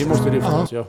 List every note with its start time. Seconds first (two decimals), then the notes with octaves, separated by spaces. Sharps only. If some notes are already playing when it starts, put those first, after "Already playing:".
Already playing: C#2
0.10 B2 G#3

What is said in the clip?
vi måste liksom. lyfta oss, ja.